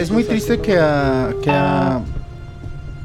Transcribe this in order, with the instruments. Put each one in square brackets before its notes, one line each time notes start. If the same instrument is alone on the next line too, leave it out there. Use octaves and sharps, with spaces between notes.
[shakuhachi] G#4
G4
[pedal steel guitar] F#3 A5 [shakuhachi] E5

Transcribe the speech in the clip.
Es muy triste que a. Que a.